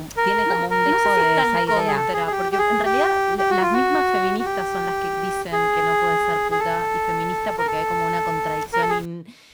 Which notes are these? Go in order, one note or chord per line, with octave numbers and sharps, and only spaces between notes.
A#4
A#4
A#4
A4
G#4
A4
G#4
G#4
G4
G4
G#4
G4
G4
F#4
F4
F#4
F#4
G4
G#4
G#4
A4
A#4
A4
A#4
A4
G#4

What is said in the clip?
un, tiene como un dejo no sé si de está esa en idea. contra, porque en realidad las mismas feministas son las que dicen que no puede ser puta y feminista porque hay como una contradicción in-